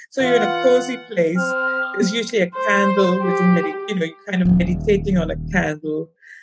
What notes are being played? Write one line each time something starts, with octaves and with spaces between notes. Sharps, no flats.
E3 F4 D#5 F#5
C4 F6
C5
G4
D#1 G#1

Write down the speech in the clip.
So you're in a cozy place. There's usually a candle with a medi, you know, you're kind of meditating on a candle,